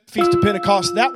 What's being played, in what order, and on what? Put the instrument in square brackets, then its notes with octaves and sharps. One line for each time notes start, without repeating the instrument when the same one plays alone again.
[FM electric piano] F4 E6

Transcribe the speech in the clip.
Feast of Pentecost, that